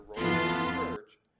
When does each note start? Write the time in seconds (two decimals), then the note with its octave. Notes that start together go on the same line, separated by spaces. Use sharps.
0.17 F2 E3 B3 F4 A5 C6